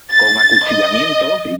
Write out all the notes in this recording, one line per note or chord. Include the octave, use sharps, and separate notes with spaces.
A6
D#5